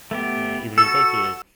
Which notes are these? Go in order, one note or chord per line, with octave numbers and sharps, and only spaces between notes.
A3 B3 G4
F#4 A4 E6